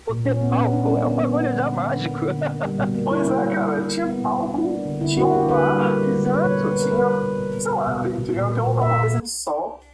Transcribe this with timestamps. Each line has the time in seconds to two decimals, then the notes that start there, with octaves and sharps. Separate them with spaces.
0.10 A#2
0.25 A#2 C#4
0.41 A#2 B3
0.57 A#2 C#4
0.73 G3 D4
0.88 A#3 C#4
1.05 D3 B3
1.20 A#3 B3
1.36 G3
1.52 D3
1.68 D3
1.84 D3
2.00 A#3
2.16 D3
2.31 D3
2.47 A#3
2.63 G3
2.79 B2
2.95 A#3
3.11 A#3 E4
3.27 B2
3.42 G3
3.58 A#3
3.74 A#3
3.90 B2
4.06 A#3 B3
4.22 B2
4.38 B2
4.54 G3 D4
4.70 A#3
4.85 D3
5.01 D3 E4
5.17 A#3 F#4
5.33 D3 G4
5.49 D3 B4
5.65 G3
5.81 A#3
5.96 G3
6.13 D3
6.28 G3
6.34 B4
6.44 B2 C#5
6.60 B2
6.71 B4
6.76 B2 A#4
6.91 G3 B4
7.07 A#3
7.23 B2
7.39 B2
7.55 B2
7.71 B2
7.86 B2
8.02 B2
8.18 B2
8.34 A#2
8.50 A#3
8.66 A#2
8.81 A#2 E5
8.97 A#2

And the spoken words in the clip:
Pô, ter palco é um bagulho já mágico. pois é, cara. Tinha palco, tinha um bar. Exato. Tinha sei lá, tem, tem, tem um lugar pra mesa de sol.